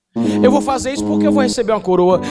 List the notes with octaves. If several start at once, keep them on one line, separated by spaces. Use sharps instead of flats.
A#2
G#2
G#2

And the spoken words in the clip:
Eu vou fazer isso porque eu vou receber uma coroa.